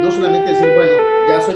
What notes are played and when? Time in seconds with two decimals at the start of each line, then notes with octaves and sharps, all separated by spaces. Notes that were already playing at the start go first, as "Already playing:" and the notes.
Already playing: F4
0.27 G4
0.64 B4
0.99 A4